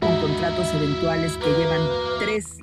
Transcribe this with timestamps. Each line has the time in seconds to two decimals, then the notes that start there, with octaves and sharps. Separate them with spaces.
0.02 D2 G2 G#3 D#4 E4 F#4 E5 B5
1.41 A#3 A#4 B4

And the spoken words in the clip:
con contratos eventuales que llevan tres